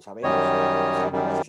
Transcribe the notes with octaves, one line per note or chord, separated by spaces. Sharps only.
F#2 D#3 G3 C#5 D#5
F#2 D#3 G3